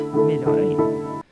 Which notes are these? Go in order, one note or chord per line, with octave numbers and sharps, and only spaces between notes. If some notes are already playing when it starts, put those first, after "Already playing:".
Already playing: D3 A3 E4 A4
D3 A3 E4 A4
D3 A3 E4 A4
D3 A3 E4 A4